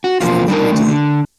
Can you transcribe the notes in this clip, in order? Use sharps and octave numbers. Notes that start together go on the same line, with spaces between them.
F#4
E2 F3 A#3 F4
G3 D4 D#4 A#4
D3 D#3 A3
D3